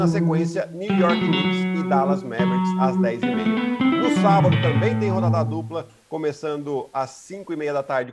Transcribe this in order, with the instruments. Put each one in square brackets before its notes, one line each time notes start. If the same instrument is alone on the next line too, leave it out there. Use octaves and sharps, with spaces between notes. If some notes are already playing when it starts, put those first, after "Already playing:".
Already playing: [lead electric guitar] E3
G3
F#3
A3
F#3
E3
F#3
F#3
F#3
B3
A3
A3
B3
C4
E4
D4
F#3
E3
D3
G2
A2
B2
A2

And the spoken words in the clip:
na sequência, New York Knicks e Dallas Mavericks às 10h30. No sábado também tem rodada dupla, começando às 5 e meia da tarde